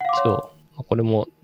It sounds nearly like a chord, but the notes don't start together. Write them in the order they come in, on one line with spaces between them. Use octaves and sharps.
F#5 F5 D6 C6 C#5